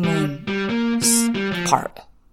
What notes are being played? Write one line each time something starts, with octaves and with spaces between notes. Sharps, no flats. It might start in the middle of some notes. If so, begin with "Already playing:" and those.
G3
G3
A#3
A#3
G3
F3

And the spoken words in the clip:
Moon part.